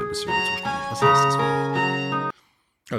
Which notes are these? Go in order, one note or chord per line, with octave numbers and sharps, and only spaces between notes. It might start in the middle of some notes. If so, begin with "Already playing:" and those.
Already playing: G#4
F#3 A#5
C#4 G#5
C#3 A#5
A#4 G#5
F#3 A#5
D#4